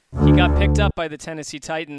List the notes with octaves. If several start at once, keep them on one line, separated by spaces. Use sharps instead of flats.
D2 D3